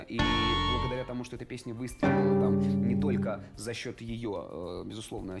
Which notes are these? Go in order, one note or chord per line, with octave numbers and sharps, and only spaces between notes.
F1 D4 A4 A#4 C#6
G2 C#3 G3 D4